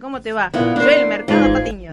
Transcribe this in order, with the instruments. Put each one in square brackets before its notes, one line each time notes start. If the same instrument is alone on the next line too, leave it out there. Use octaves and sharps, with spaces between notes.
[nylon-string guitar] A#2 E4 F5 [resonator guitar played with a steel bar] B3
[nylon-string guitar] A#3 [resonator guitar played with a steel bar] D4 C5
[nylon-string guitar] E2 G#2 [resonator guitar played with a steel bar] F4 G#4